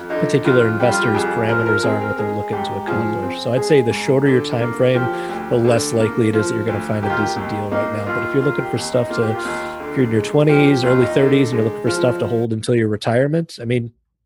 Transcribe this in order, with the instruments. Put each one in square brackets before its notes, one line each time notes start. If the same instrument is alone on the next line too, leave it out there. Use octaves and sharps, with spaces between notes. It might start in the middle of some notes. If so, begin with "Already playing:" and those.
Already playing: [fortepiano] F2
D3 D#4
F2 F4
G3 G4
F4
G4
F2 G#4
F3 A#4
A#4
C4 G#4
A#4
G#3 G#4
G#2 G4
F3 G#4
C4
G#3 G#4
G#2
D3
A#3
F3 G4
D2
D3
A#3
F3
D2
D#3 G4
F4
G4
D#2
A#3 D#4
D#2 F4
D#3 F4
G4
D#2
D#4
A#3 F4
G4
F4
D#2
D3
G#3
F3 G4
G4
D#2 F4
D#4
D3
G#3
F3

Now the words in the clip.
particular investor's parameters are and what they're looking to accomplish mm-hmm. so i'd say the shorter your time frame the less likely it is that you're going to find a decent deal right now but if you're looking for stuff to if if you're in your 20s, early 30s, and you're looking for stuff to hold until your retirement, I mean,